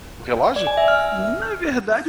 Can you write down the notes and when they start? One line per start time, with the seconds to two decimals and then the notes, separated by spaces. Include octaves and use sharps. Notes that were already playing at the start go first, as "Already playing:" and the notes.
0.56 D5
0.67 G#5
0.77 E5
0.88 F6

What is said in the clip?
O relógio? Na verdade,